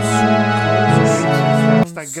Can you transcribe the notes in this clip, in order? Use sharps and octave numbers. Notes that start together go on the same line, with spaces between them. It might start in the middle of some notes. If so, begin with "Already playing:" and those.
Already playing: A2 G#3 E5 F#5
G#5
F#5
C#3 E3 A3 E5
F#5